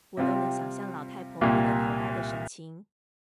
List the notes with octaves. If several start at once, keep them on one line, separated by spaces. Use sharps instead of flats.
C3 G3 C4 F4
C2 A#2 G3 A#3 F4